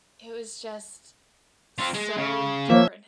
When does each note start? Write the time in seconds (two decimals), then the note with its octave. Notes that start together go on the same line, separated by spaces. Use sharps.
1.78 C4 F4
1.94 G#3
2.17 C#3
2.70 F3 A#3 C#5 E5